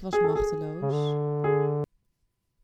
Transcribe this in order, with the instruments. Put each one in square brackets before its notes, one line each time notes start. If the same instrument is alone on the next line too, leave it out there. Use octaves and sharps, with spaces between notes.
[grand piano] G#4
A4
G#4
[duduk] C#3
D3
[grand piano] G#4